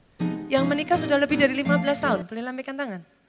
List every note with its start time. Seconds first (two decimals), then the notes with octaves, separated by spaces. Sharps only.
0.19 C3 F3 G#3 B3 D#4 F#5
0.56 C3 F3 G#3 B3 D#4 F5
0.93 A#2 G3 B3 D#4 D#5
1.29 A#2 G3 B3 D#4
1.65 F3 A3 D4 F5
2.02 F3 A3 D4 E5